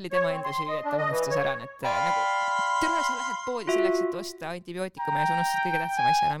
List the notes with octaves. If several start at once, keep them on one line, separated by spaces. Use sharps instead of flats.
C#5
C4
C6
D#5
D4
D#5
E3
C#5
D5 F5 G5 B5 C6
F4 F#4 E5
G5 A#5
G#5